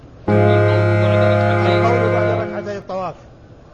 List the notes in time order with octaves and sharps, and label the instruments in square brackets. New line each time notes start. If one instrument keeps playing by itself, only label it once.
[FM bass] G#2 [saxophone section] F3 G#3